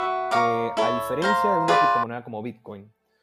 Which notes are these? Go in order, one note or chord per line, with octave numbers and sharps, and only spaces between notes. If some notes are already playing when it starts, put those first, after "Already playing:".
Already playing: F#4 B4 E5
C#5 F5 A#5 D6
E4 A4 C#5
C5 F5 A#5
F4 G#4 B4 D5